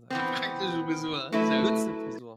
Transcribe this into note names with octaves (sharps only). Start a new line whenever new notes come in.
E3 B3 C4
F#3 A3 E4 B4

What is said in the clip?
Sag ich. Praktische Frisur, sehr Mützenfrisur.